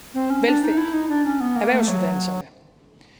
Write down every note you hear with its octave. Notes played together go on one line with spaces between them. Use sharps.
C4
C#4
D4
D#4
E4
D#4
D4
C#4
B3
A#3
A3
F#3